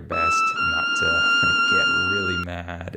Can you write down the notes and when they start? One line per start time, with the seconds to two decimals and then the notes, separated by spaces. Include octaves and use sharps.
0.14 E6
0.59 F6